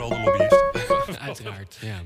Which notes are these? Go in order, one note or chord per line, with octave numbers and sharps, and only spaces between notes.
F5
C#5
D#5
C#5
B4
C#5